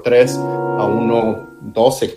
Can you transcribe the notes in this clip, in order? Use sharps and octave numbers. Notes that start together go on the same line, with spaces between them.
C#3 B3 C#4 E4 F4 A#4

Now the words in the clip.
tres, a uno 12,